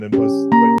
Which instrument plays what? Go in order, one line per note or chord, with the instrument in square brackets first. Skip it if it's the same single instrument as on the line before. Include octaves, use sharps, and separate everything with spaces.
[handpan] C#4 G4
[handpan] A#3 [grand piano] A#5